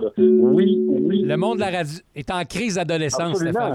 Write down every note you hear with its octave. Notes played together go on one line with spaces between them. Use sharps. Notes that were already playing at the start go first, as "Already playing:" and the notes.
A3 F#4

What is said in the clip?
là. Oui, oui, Le monde de la radio est en crise d'adolescence, Stéphane.